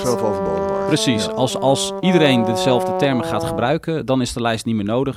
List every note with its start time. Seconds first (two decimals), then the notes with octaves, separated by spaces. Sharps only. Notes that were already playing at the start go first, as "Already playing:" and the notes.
Already playing: G3
0.95 A3
1.50 G3
2.03 F#3
3.09 E3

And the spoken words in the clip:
Zelfoverbodig Precies. Ja. Als, als iedereen dezelfde termen gaat gebruiken, dan is de lijst niet meer nodig.